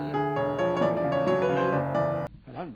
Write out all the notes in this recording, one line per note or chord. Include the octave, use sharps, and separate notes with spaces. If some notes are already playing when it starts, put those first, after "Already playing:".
Already playing: D2
D2 G#4
E1 C#5
F3 C#5
C#5
E2 D5
D5
C#3
C#5
F#3 C#5
B4
C#3
C5
F#1 D5
E2 D5